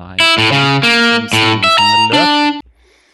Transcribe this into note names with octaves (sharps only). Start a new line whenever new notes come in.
E4
A2
C#3
A#3
A2
E5
A#5
D4